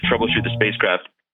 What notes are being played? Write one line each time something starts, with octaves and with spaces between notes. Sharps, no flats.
F3
G2
B3
E3
A#2